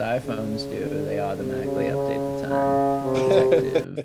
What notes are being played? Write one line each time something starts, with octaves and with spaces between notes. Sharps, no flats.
C#3
D3
C3
C#3
C#3
C#3
C3